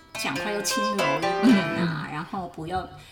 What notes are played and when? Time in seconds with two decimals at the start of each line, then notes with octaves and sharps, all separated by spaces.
0.15 A3
0.36 F3
0.70 C5
0.99 B3 E4 C5 F5
1.22 F3 G3 G4
1.47 E3 A3 E4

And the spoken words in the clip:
讲话要轻柔一点啊，然后不要。